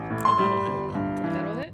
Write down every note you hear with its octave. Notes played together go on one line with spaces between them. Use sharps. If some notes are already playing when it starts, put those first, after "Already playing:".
Already playing: A1
A2
C6
G3
G1
G2
E3